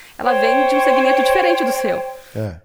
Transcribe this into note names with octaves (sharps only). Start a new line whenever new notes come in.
C5 C#5 G5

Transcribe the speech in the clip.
ela vem de um segmento diferente do seu. É.